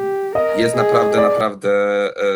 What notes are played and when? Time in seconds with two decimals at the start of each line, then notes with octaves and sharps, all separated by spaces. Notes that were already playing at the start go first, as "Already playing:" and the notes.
Already playing: G4
0.35 A#4 D#5
0.76 G#4
1.17 D5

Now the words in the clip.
jest naprawdę, naprawdę